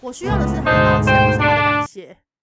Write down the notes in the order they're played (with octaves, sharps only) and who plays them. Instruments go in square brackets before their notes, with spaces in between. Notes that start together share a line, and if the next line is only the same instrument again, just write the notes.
[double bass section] C#2 A2 B3
[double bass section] D2 G#2 B2 [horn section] D4 D#4 C5
[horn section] C5 G5
D4